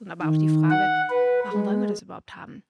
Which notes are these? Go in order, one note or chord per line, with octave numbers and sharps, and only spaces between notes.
D#3
F#5
B4
G#3